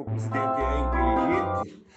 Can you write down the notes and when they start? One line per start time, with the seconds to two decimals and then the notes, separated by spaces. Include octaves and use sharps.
0.07 A2
0.31 C4 F4 E5 E6
0.60 B1 F3
0.92 G3 E4
1.16 C4 D#4 B4 F5 G5
1.32 F#2 F5 D6